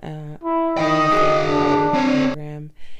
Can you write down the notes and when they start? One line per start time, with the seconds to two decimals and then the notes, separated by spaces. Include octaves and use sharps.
0.44 E4
0.77 D#4 D#5 G5
1.12 F#4 G#4
1.47 D4
1.94 C4 C#5